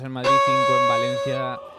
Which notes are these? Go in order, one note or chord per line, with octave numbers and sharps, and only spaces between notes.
C#5 C#6